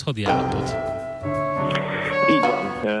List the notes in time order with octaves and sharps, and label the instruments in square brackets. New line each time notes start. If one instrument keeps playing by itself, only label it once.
[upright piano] F1 B1 C3 [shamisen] E3 D#5 G5
[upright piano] E5
[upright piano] D3 E5 [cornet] C#5
[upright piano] D3 F#3 D4
[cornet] C#5
[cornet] B3 [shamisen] F4 F#4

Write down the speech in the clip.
hadi állapot. Így van.